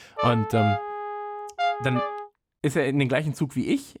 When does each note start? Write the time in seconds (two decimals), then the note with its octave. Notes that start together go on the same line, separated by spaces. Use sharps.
0.17 A4 D5
0.53 G#4 F5
1.59 G#4 F5
1.94 D5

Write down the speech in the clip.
Und, ähm, dann ist er in den gleichen Zug wie ich.